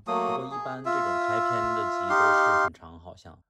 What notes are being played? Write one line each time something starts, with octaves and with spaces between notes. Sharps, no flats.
F#3 A3 A#3 D#6
G#4
F4 E5
D#4 G4 F5 C6